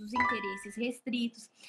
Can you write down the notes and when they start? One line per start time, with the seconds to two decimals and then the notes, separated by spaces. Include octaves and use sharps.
0.16 B5
0.20 B6
0.25 D6
0.29 A6